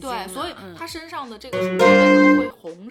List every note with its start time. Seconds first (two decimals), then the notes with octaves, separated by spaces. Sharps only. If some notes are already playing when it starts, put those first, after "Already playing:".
1.53 F#3
1.79 G2 F4 A#4 C5